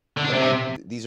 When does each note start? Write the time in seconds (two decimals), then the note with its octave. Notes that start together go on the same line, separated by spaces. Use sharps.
0.17 D3
0.24 D4
0.32 C3